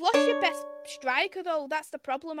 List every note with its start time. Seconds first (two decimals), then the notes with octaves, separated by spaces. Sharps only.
0.14 D4 C#5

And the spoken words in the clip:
lost your best striker though. That's the problem